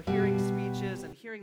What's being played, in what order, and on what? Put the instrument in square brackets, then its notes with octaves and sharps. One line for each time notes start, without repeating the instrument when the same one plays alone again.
[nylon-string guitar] B2 G3